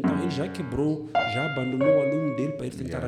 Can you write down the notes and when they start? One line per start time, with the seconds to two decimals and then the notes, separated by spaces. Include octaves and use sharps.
0.04 F#2
1.15 F5
1.81 C#5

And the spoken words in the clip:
Então ele já quebrou, já abandonou o aluno dele para ir tentar Yeah.